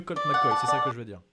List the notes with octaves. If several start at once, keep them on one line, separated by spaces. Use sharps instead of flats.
D5
F#5
A5
D5